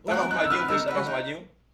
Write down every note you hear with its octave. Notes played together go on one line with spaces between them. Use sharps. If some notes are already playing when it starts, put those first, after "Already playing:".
F#4 A#4 F#6
D#4 F#6
E6
F#4 B4 F6
D#4 E6
F#4 B4
D#4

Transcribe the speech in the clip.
Tava Ô, arrumadinho, foi? eu- Tava eu- arrumadinho?